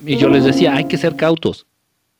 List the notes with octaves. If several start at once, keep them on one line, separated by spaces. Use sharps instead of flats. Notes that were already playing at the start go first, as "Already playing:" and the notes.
A#3
E4
C#3
C4
C#3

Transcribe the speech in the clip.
Y yo les decía, hay que ser cautos